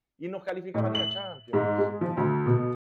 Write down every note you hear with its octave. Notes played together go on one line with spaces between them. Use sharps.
A2
F#7
G#2
G#3
F3
D2
B2